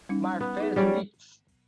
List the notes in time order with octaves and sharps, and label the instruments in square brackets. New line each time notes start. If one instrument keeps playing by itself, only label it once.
[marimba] G3 C#4 D#4
[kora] B3
[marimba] D#4 G#4
[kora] G3 C#4 D5